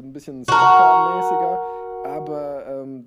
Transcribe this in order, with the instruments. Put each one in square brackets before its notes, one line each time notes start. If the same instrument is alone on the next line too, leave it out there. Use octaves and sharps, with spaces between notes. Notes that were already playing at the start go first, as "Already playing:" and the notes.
[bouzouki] F#4 A#4